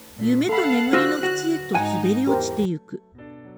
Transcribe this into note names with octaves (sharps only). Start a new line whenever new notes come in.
A#2
A4 F5 F#5 A5 B5
D3 F4 F#4 C5 E6 F#6
F#4
G#2 D#4 F#5 G#5
E2 G4 A#4 C5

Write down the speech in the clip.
夢と眠りの淵へと滑り落ちてゆく。